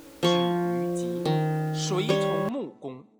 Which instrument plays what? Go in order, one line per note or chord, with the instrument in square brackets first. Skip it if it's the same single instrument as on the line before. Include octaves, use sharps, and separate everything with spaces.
[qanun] F3 C#6
D#3
G3 C#5